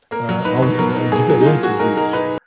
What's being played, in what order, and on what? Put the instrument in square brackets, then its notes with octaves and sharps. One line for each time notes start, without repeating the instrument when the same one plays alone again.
[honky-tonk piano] A#3 [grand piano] A#4
[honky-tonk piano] F#3
[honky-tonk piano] D#4 [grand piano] B4
[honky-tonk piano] B2
[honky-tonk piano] F#3 [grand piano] A#4
[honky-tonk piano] D#4
[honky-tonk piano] A#3 [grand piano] G#4
[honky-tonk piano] F#3
[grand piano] D#4
[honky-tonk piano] A#3 [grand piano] F4
[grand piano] F#4 [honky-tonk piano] G#4
[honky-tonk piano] D#4 [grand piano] A#4
[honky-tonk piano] D#4 [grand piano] A#4
[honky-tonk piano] D#4 [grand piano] B4